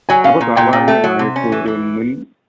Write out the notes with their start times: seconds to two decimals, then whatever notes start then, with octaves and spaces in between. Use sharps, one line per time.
0.09 F#3 G#5
0.24 C#4 F5
0.41 A#2
0.56 A#2 G5
0.73 A#2
0.88 A3
1.04 F#3
1.19 C3
1.36 C#4
1.52 E3
1.68 E3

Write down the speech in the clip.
അപ്പൊ സ്വാഭാവികമായിട്ട് ഒരു മുൻ